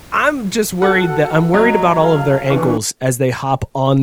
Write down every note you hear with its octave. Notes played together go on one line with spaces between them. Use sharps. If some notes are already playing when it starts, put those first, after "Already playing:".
F#4 A4 F#5
F#3 D#5
A4 F5
E3 D4 C#6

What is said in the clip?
I'm just worried that I'm worried about all of their ankles as they hop on